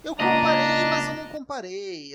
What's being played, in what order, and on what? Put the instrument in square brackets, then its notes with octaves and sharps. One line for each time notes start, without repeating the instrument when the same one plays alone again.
[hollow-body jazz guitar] C#2 A#2 B5 [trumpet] D4 [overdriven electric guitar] D#5 [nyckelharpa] A#5